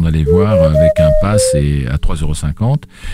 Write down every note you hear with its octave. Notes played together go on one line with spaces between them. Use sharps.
A4
C#5
D#5
D#5
C5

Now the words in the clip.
d'aller voir avec un pass et à 3,50